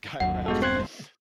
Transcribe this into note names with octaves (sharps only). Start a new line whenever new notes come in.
G1 D#2 F#3 F#5
E1 G2 G#3 B3 F#4 A4
C4 C5 F#6 G#6